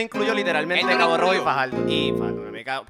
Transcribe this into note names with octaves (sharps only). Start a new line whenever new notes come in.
G#3 C4
B3 F#4 G4
A#1 G#3 C4